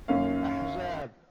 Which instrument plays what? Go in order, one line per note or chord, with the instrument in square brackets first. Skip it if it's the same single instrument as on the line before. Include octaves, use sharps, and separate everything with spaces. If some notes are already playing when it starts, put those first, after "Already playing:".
[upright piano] F#2 D#3 A#3 C#4 F5